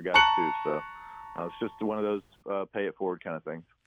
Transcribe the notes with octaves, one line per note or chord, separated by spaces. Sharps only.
A5 A#5 C#6 F#6 C#7 F#7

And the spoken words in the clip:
guys too. So uh, it's just one of those uh, pay it forward kind of things.